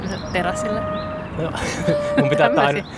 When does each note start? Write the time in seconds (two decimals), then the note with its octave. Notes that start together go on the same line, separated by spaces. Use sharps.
0.24 D#5
1.81 D5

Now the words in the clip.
sellaiselle Joo. Mun pitää ottaa aina,